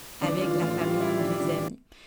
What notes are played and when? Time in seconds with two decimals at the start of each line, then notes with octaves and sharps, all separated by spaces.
0.22 E3 D4
0.41 E3 F4
0.61 A2 F4
0.81 G3 F4
1.00 G3 E4
1.20 E3 D4
1.40 E3 D4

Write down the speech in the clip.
avec la famille ou les amis.